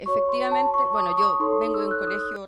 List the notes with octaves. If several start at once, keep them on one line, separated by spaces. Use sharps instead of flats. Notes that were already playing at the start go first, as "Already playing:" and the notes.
F#4 C#5 C#6
C6
A5
C#6
D#6
D#6
C#6
D#4 A4 C#5 C6
E6
F#6
D#6